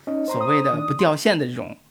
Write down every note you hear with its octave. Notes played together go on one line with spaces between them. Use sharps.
C#4 D#4 D#5
C5 A#5 C6
D#6
D#3 D4
C6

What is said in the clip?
所谓的不掉线的这种